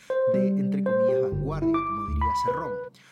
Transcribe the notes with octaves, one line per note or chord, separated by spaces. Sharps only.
C5
G3
C5
G4
G1
E4
D6
D2
B5
B4